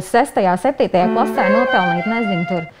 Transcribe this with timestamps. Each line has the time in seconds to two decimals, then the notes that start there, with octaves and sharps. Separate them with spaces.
1.00 A3 F#4
1.36 C5 C#5
1.68 G5
1.99 F5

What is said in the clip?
6. un 7. klasē nopelnīt, nezinu, tur